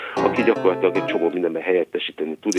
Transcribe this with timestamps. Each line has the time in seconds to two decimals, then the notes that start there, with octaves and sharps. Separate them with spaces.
0.17 B1 F2 E3 G#3 C#4 G4
0.36 C4 C#4
0.56 C3 A3
0.95 C#3 E3 E4
1.08 D#4